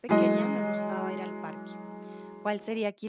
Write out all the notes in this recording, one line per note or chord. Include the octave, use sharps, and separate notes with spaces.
E3 F#3 G#3 D#5